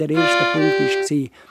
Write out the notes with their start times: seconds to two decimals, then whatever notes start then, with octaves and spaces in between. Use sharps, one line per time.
0.15 F4 D5
0.59 G4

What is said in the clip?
Der erste Punkt war,